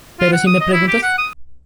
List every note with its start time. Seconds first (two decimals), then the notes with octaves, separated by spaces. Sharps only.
0.20 F4
0.33 F#5
0.47 D#6
0.61 D#5
0.73 E4
0.88 G4
1.03 F#5
1.18 D#6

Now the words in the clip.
pero si me preguntas